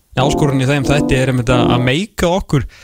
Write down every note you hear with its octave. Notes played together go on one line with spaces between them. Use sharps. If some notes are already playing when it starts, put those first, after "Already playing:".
D2 C3 F3 A3
D3 F3 B3 E4
F2 E3 B3 D4 F4